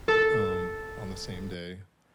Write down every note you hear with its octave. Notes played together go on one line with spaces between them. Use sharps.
A4